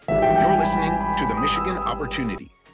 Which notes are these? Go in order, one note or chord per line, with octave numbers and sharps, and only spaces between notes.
G#1 G#2 E3 G3 E5
G5
G5
G#5
B5
G#5
B5
B5
D#6
D#6
E6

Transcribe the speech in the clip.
You're listening to the Michigan Opportunity,